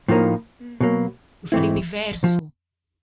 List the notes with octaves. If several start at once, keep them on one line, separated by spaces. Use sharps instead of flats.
A2 F3 A#3 D#4
B2 F#3 A#3
G#2 E3 A3 C4 E4
F3